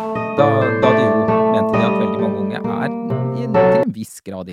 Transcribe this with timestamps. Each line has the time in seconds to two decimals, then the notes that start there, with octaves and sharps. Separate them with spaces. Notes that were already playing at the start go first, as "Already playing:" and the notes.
Already playing: A3
0.15 D#5
0.38 A2 D5
0.61 C5
0.83 A3 D5
1.28 A3
1.73 G3 D#5
2.19 G3
2.64 A#3
3.10 C3
3.54 F#3 A4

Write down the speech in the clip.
da, da de jo mente det at veldig mange unge er til en viss grad